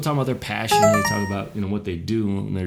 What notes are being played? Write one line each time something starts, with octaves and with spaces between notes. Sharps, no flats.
G#4
E5
D5
A#5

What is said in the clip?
talk about their passion, and they talk about you know what they do and their